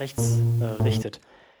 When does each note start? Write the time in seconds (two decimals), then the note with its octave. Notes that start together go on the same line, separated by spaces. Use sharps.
0.18 A#2
0.80 A2